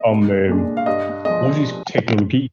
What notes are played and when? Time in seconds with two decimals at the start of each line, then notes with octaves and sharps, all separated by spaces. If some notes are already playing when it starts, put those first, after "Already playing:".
Already playing: D#5
0.09 C2
0.48 A#2 G#3 D4
0.77 F5
0.86 G2 D#5
1.25 F3 G#3 D#5